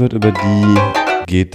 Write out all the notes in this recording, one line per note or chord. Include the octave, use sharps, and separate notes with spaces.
F4
C3 B5
F4
C#4 G4 B4 C5
D#4 G#4 G5 A5
F#4 D5 E5 F#5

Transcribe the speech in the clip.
wird, über die geht